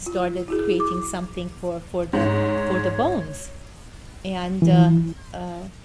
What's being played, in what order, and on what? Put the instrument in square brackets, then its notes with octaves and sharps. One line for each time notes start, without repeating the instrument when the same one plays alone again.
[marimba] F4
E4 F#4 G#4
D6
[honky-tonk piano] G#2 [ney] C#5
[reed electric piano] E3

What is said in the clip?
started creating something for, for the for the bones, and uh, uh,